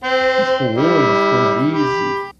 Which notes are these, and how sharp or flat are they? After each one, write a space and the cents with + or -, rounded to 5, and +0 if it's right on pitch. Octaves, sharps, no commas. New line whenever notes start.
C4 +0 C5 -25
G3 +20 E4 -25
G4 +15 B5 +0